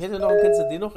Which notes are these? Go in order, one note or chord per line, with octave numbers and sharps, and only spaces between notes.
D#5
G#4
E5